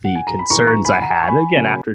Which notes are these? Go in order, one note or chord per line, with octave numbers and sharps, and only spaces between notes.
F#5
G#5
A#5
B5
G#2 E3 G#3 B3 A#5 C#6
A#5 C#6
G#5 B5
F#5 A#5
C#6
G#5 B5
C#3 F#3 A#3 C#4